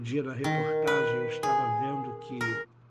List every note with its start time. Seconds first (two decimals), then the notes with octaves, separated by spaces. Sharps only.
0.44 D#3
0.87 B4
1.43 G#4
2.41 A#4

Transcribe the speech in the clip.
dia na reportagem eu estava vendo que